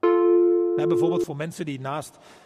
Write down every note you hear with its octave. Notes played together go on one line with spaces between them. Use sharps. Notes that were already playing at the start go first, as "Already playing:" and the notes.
F4 A4